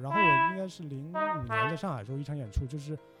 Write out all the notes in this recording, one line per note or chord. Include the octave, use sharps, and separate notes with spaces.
E4
D#4
A3